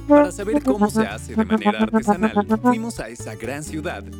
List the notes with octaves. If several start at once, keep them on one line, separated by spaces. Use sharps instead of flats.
D4
D4
C4
G#3
A3
A3
A3
G#3
A3
A3
G#3
A3
G#3
A3
B3